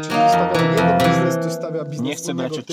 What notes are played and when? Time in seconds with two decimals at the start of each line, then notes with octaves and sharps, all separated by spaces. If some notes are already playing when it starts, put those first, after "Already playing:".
Already playing: D#3
0.10 F#3 A#3 D#4
0.32 F2
0.54 C3 E3
0.77 F2
1.00 C3 E3